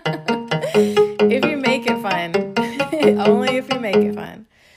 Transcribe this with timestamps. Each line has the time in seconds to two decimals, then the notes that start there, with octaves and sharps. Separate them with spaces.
0.06 D#3
0.29 A#3
0.52 D#3
0.75 G#2
0.97 G#4
1.20 G#2
1.43 A#2
1.66 A#3
1.88 A#3
2.11 D#4
2.34 G3
2.57 A#3
2.80 C#4
3.03 G#2
3.25 G#2
3.47 C4
3.71 C4
3.94 G#2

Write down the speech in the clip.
if you make it fun, only if you make it fun.